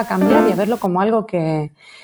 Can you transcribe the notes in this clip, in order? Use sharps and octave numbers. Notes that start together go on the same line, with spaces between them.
A3 A#3 D4 F4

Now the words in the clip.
a cambiar y a verlo como algo que